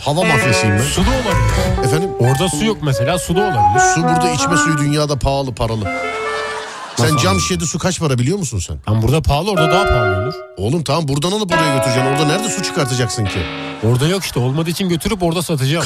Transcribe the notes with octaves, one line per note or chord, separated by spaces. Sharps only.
A3
F#3
B4 C5
F#3
G4
G5 A5
D3
C#5
F#4
G#5
F#4
B3
C#4
D4
C4 F5
A4
D5
D6
F#4 D#5 F5
C#4 E4 C#5
F#4
C#4 A#4 D5